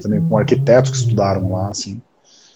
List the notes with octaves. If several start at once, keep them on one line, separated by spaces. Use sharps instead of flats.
E3
C3
C3
C#3
C3
A#2
G#2
G#2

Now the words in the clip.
também com arquitetos que estudaram lá, assim,